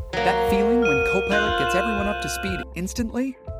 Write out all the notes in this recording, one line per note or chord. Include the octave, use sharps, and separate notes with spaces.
F#3 A#3
F6 D#7
F4 F#6 G6 F#7
E7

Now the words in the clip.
That feeling when Copilot gets everyone up to speed instantly?